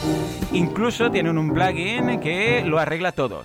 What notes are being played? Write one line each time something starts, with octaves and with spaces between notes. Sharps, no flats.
D#2 D#3 F#3
C#2 C3 D#3
A1 A2 E3 G3 C4
F1 E2 C3
A#1 G#2 D#3 F#3 B3
F2 D3 G3 C4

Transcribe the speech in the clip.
Incluso tienen un plugin que lo arregla todo.